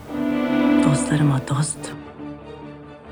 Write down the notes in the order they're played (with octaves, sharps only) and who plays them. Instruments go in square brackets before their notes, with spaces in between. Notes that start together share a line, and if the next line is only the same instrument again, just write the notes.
[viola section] B3 C4 D4 E4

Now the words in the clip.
Dostlarıma dost.